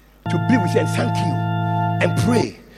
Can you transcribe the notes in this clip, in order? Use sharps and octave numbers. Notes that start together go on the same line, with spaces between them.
A2 E3 F5 A5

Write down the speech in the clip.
to be with you and thank you and pray